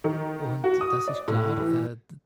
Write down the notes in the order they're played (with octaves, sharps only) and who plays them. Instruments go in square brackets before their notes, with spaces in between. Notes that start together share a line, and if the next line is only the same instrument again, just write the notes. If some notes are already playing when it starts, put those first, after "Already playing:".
[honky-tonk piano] D#3
F#4
D#6
D5
A2
E3